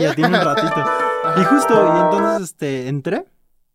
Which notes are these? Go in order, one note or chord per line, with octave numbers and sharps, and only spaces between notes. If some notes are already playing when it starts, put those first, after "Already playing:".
C#5
E5
A4
D5
B4
A4
E5
G4
A#4
D#3
E5
E4